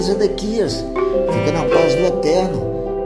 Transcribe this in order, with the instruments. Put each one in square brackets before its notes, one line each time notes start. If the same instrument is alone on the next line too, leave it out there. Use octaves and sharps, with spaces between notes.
[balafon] F#4 G4
[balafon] E3 [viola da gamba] G3
[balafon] F4 A4 C5 [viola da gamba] G4 D5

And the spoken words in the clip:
Zedequias. Fica na paz do Eterno.